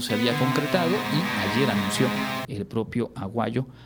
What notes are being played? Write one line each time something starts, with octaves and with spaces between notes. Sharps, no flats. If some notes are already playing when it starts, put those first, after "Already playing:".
B3
D3
C3
B2
G#2
G#2
G2
B2
G#2
G#2
B2
G#2
G#2
C3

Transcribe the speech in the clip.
se había concretado y ayer anunció el propio Aguayo